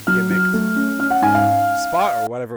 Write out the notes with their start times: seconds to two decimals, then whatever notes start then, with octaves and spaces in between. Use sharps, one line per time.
0.07 F#3 F6
0.30 F#3
0.53 A3
0.76 C#4
0.99 C#4 F6
1.10 F#5
1.22 G#2 G#5
1.34 F5